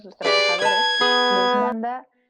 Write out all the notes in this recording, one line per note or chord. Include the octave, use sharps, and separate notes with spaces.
G4 G#4 B4 D5
B4 A5 G#6
B3 G#4